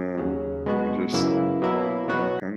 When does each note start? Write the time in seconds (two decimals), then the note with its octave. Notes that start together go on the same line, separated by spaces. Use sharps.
0.17 D#2 C#3 F#3
0.66 B2 G#3 B3 F#4
1.13 F#2 C#3 E3 A#3 E4
1.62 B2 F#3 A#3 E4
2.08 B2 F#3 B3 F#4